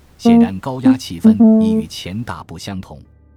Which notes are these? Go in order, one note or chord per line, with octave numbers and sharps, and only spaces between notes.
A#3
C4
A3
A#3
A3